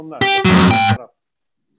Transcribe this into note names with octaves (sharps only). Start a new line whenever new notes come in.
G4
F2 F#3
G#2 G5